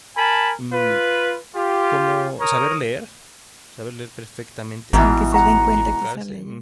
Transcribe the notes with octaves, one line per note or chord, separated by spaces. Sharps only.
A#4 G#5 A5 B5
F4 B4
F4 G4
A#4 C#5 A#5 D#6
A1 G#2 B2 E3
F#5 A#5 C#6